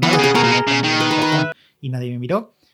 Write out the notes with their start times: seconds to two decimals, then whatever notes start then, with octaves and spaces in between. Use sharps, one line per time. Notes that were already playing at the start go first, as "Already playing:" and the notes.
0.03 E3 B3
0.13 G#4
0.18 C#3
0.23 G#4
0.35 B2 A#4
0.43 A#2
0.51 B2
0.67 C#3
0.84 D#3
1.00 B4
1.11 B4
1.22 B4
1.32 E5